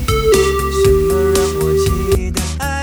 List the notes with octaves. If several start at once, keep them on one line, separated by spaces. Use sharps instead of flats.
A4
G4